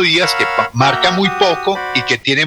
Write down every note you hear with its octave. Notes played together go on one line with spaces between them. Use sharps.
A#4 C#5 F5 F#5 B5 E6
A#3 F#4 E5 G5 A#5
F#4 G4 D#6
F#4 C5 D5 B5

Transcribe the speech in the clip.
Díaz, que marca muy poco y que tiene